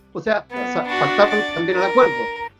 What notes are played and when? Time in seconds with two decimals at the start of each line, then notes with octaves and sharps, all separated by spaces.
0.51 B3
0.87 D4 F#4
1.29 D5
1.74 A#4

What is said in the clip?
O sea, faltaron también al acuerdo.